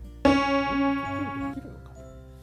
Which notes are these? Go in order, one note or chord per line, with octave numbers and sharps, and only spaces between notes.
C#4